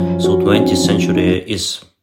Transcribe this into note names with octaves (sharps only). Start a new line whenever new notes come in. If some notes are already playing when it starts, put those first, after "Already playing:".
Already playing: F#2 F3 C#4
F#4
D#4
C4 C#4
F3
D#4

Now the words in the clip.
So 20th century is